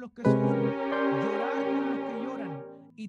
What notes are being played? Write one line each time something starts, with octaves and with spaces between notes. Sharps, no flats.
C3 G#3 C#4 G4 A#4 B4
D5 C6 G6